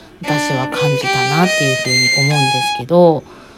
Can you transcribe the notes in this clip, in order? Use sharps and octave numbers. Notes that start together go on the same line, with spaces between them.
D4
B4
G4
D#5
C7
G#5